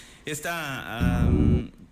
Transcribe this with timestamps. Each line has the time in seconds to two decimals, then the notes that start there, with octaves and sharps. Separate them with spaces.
1.01 F#1 B1 F2
1.19 D2